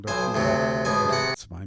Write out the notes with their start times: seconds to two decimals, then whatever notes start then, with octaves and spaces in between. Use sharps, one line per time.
0.07 B1 C5 G#5
0.35 D2 C3 F#3
0.85 G#2 B2 G#5
1.09 C3 F#5